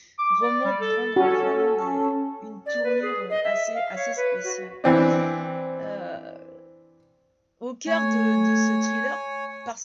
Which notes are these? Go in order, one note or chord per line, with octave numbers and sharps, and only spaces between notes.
D6
D5
G3
A4
C#4 F#4 A4
D5
B4
G#4
D#5
E5
F5
C#5
B4
F#4
E3 C4 D4
A3 C#5 G#5